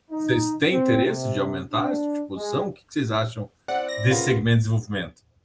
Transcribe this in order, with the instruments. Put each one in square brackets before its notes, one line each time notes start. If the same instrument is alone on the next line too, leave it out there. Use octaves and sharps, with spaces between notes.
[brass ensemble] D#4
C4
C3
D4
G#3
[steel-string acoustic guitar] C4 E4 [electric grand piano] D5 [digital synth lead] F#5
[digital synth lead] A#6
[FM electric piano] C#3 A#3 B3 [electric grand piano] F4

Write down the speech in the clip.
Vocês têm interesse de aumentar essa tipo de posição? O que vocês acham desse segmento de desenvolvimento?